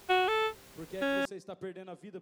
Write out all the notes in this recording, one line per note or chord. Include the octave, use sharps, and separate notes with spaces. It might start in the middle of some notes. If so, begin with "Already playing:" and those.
F#4
A4
C#4